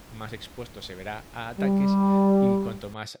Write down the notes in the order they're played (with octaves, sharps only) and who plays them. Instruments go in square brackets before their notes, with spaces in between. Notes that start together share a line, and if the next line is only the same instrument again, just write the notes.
[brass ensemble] G3